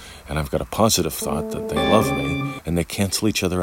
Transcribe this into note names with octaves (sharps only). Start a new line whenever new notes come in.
A3
G#3 C4 G4 C#5 D6 A6
C#3 D6